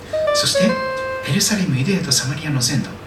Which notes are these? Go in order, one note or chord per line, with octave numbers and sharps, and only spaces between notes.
D#5
D5
C#5
C5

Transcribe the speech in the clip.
そしてエルサレムユデヤとサマリアの全土